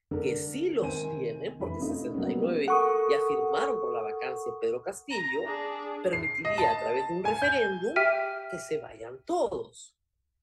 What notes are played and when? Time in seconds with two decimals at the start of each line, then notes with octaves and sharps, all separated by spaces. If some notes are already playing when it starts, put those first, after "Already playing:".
0.11 D3 A#4
0.82 C3 D#3 C5 G#5 D#7
1.59 F1 F#2 E3 B5
1.79 C3 A3 C#4 D#4 F4
2.14 F#3 G3 A#3 B3 C#4
2.68 A4 A#4 F#5 C#6 D#6
5.11 A#5
5.45 D4 G#4
6.13 C7
6.45 D#5
6.58 A5
7.25 G#5
7.42 G6
7.96 G4 E5 G5 F6 B6 D#7